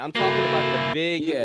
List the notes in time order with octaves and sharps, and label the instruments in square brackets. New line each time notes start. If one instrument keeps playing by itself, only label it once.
[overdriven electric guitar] A#3 E4 [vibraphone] F#4 A4